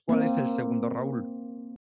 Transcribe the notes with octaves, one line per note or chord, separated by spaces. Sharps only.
A#3 C4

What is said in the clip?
¿Cuál es el segundo, Raúl?